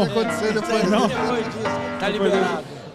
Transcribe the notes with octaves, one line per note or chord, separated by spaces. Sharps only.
G2 A#3
E4 F4
F2 C5
G#1 D#2 D#3 B3 A4 A#4
E2 G2 D4 D5 A#5
A#3 C4 F4 G4 G#4 C5